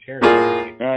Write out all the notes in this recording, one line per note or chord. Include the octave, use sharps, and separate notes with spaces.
A2 A#3 F4 G#4